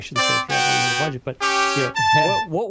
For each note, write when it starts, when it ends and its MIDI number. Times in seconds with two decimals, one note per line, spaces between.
0.17 0.40 60
0.17 0.40 74
0.50 1.05 59
0.50 1.05 66
0.50 1.05 79
1.41 1.88 61
1.41 1.88 67
1.95 2.41 81